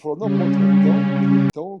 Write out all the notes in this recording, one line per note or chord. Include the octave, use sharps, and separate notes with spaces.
C#3 G3 C#4